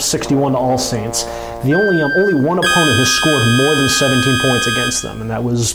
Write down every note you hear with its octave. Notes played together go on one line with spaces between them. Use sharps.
A#2
G6
D#6 G6 G#6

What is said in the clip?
61 to All Saints. The only um, only one opponent has scored more than 17 points against them, and that was